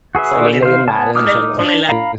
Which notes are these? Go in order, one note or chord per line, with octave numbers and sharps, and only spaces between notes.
F#4 G#4 B4 E5
C5 F5
B3 G#5 A5
D#4 D6 D#6 F6
D4
F5 A#5 B5